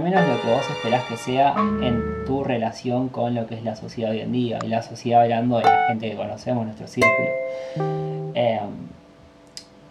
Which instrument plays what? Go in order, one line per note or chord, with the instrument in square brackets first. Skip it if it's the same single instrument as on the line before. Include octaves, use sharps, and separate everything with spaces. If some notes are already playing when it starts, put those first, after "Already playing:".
[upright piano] G#4 D5 A6 [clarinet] B4 [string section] A#5 D6 F6
[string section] D#2 A2 F#3 [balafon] G#3 C6 C#6 [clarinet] A4
[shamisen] A4 G5 [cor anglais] F#5
[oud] C5 [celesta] E5 C7
[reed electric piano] D#3 G4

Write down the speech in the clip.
menos lo que vos esperás que sea en tu relación con lo que es la sociedad hoy en día, y la sociedad hablando de la gente que conocemos, nuestro círculo. Eh,